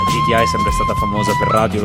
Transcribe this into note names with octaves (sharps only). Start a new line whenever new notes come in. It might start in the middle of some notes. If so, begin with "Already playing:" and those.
Already playing: C6
B5
E6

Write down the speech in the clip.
GTA è sempre stata famosa per Radio